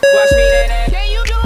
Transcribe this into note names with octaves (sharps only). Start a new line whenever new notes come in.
C#5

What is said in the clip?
Watch me nay nay. Can you do it?